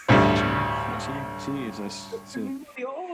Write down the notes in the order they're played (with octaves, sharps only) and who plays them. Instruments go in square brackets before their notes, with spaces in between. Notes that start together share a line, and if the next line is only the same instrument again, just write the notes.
[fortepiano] A1 D2 G2 G3